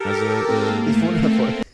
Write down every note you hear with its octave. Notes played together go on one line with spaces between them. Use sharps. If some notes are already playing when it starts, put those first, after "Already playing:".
Already playing: G4 A4 A#4
A4
C4
A#3
A3
A#3
C4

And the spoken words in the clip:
Also, ähm, Ist wundervoll.